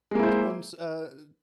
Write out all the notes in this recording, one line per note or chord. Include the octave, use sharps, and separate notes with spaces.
G#3 A#3 E4 C5